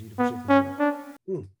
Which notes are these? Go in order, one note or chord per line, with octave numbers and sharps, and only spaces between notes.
B3
C#4
D4